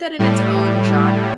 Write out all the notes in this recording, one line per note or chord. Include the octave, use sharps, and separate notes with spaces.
A2 G3